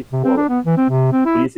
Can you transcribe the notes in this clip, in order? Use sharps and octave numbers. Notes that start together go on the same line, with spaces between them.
C3
C4
D4
B3
E3
C4
C3
C4
E4